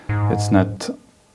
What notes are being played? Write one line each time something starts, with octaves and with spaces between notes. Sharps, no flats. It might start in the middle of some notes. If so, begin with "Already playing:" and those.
G#2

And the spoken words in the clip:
jetzt nicht